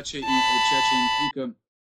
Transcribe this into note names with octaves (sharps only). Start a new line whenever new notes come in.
A5 B5